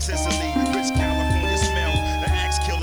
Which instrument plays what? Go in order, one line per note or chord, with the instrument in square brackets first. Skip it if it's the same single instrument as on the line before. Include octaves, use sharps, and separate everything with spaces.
[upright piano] D#4 [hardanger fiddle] G5
[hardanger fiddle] F5
[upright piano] C4
[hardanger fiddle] G5
[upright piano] D#4 [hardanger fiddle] A5
[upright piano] G3 [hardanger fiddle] A5
[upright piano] D#4 [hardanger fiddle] G#5
[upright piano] F#4 [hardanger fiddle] G#5